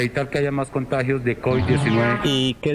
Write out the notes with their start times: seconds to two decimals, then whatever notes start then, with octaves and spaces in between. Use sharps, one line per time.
1.51 A2
1.59 F#2
1.68 D3
1.77 C#3
1.85 G#3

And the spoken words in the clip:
evitar que haya más contagios de COVID-19. ¿Y qué